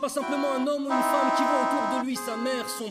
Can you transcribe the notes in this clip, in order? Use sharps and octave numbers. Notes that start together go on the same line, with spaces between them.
E4 F#4 G5
C4 D#4 E4
G#4 C5